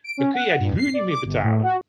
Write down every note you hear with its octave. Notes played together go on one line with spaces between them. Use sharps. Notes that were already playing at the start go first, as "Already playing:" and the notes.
D7
C#4
F#5
G2
C7
D5
D6
G1
A2
F#4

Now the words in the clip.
dan kun jij die huur niet meer betalen.